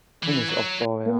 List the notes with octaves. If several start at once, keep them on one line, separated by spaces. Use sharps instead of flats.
E3
F#3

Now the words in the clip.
Humusaufbau, ja.